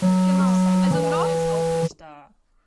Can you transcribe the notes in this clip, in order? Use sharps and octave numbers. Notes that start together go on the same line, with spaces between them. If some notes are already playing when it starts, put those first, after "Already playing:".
F#3
E3